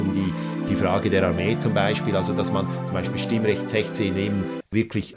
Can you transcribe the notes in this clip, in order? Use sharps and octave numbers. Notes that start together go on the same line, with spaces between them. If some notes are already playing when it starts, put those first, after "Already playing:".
Already playing: E3 A3 D4 B4
C5
E3 A3 C4 D5
D3 F3 A3 D4 D5
A4
C3 F3 C4 A4
A4
B2 G3 D4 B4
B4
E3 G3 C4
B4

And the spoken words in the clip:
um die, die Frage der Armee zum Beispiel, also dass man zum Beispiel Stimmrecht 16 eben wirklich